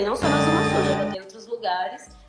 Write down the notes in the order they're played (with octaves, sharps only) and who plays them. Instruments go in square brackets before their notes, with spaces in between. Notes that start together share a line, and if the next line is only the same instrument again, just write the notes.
[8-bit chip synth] F#2 D3 A6 [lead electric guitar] G#3 [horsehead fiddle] D#5 G5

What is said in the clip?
E não só na Zona Sul, já cantei em outros lugares.